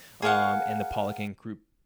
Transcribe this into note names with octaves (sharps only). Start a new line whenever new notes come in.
G#4 A#4 F5 F#5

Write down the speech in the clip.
Um, and the Poliquin Group